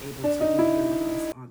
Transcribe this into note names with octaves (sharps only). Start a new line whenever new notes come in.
D4
D#4
E4